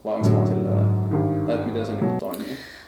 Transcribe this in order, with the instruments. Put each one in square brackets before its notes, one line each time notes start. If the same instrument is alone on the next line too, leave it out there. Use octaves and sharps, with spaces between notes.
[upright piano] F#2 D3 F#3 [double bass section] A2
[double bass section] G#2
[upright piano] G#1 G2 D#3
B2 F#3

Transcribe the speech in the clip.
Vai onko se vaan silleen, tai että miten se niinku toimii?